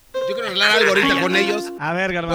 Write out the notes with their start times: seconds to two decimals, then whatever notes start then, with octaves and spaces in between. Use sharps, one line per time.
0.15 C5
0.73 A#4
1.03 C#4
1.32 F4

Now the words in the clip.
Yo quiero arreglar algo ahorita con ellos. A ver, Garbanzo.